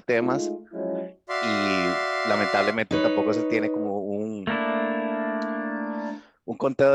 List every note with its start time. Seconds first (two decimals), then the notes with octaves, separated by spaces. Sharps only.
0.17 G#3 A3 D#4 F4
0.72 F3 F#3 G#3 C#4 E4
1.29 F#4 D5 E5 F5 C6
2.91 D#4 B4 C#5
4.47 A3 A#3 D4 E4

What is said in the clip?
temas y lamentablemente tampoco se tiene como un, un conteo